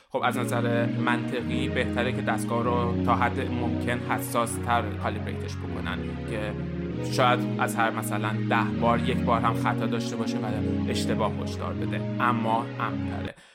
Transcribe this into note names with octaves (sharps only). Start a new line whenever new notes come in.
A#2 G#3 C#4
B2 A#3 D#4
F2 D#3 G#3 D#4
A#2 G#3 D#4
F#2 D#3 F#3 C#4
F#2 D#3 F#3 B3 D#4
B2 A#3 C#4
F#2 D#3 F#3
F#2 C#3 G#3
D#2 C#3 F3 B3
D#2 C#3 F3
B2 G#3 B3 D#4
A#2 G#3 D#4
A#2 G#3 D#4
F2 D#3 F#3 A#3 C#4
B2 A#3 C#4
B2 A#3 C#4
F#2 D#3 G#3 C#4
F#2 C#3 G#3
A#2 G#3 D#4
B2 G#3 C#4
F#2 D#3 G#3 C#4